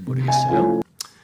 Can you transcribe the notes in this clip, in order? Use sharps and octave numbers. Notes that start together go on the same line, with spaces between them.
C3
G#5
F3 A3 C#4 E4 G#5